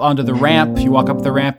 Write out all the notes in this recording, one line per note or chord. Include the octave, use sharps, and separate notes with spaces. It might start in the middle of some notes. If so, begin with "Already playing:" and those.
A#2
A#2
C4
G3
C4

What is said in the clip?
onto the ramp. You walk up the ramp